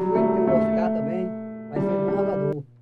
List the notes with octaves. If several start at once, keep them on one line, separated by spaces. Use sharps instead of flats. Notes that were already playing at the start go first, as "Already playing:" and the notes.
Already playing: F#3 G3
A3
A3
G3
G3